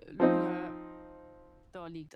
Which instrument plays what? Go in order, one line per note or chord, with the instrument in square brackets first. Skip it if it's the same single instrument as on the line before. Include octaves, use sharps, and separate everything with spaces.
[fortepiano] F3 C4 D#4